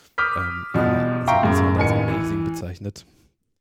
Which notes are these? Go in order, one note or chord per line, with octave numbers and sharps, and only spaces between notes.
D6 D#6 F6 G6 B6
E2 B2 F3 G3
E5 F5 G5 A#5 C6 C#6
F#2 A2 C#3
A1 D#2 G#5 C#7
E3